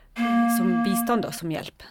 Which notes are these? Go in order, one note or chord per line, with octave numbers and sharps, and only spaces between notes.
A#3